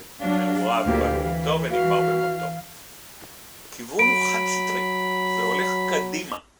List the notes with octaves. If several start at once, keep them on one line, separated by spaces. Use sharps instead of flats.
F#3 D4 F5
D2 A#2 G4
E3
F#4 F5
F#3 B5 D7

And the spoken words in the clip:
לנעוריו בגרותו ונגמר במותו. הכיוון הוא חד סטרי, זה הולך קדימה,